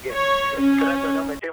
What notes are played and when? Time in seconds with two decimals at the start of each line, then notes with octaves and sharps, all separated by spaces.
0.14 C#5
0.58 C#4